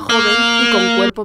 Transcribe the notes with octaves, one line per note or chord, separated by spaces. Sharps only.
A#3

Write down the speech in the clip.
joven y con cuerpo